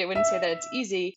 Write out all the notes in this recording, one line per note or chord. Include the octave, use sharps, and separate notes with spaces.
E5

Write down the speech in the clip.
it wouldn't say that it's easy.